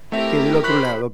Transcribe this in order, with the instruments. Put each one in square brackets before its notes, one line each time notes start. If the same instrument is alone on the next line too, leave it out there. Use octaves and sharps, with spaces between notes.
[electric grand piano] A3 C4 E5 [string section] E4 G4 A#4 [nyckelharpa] A#5
[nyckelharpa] C5 B5 [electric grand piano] C#6 F#6 B6